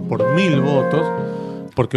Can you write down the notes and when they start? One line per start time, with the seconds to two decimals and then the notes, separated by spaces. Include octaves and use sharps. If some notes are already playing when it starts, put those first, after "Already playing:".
Already playing: C3 F3 G#3
0.20 C5
0.53 C#3 F3 A#3 C#5
0.75 C5
0.97 A#4
1.18 C#3 G#3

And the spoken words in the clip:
por mil votos, porque